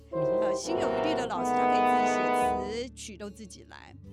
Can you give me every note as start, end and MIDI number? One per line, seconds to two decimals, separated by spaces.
0.12 0.55 51
0.12 0.55 54
0.12 0.55 64
0.12 0.55 67
0.12 0.55 72
0.64 1.24 48
0.64 1.24 52
0.64 1.24 54
0.64 1.24 58
0.64 1.24 66
0.64 1.24 70
1.35 2.79 51
1.35 2.79 56
1.35 2.79 57
1.35 2.79 59